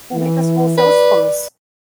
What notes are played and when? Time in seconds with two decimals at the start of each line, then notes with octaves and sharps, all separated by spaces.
0.14 E3
0.78 B4 D5